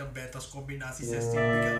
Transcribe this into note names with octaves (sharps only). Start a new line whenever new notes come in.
A#2
D5 E5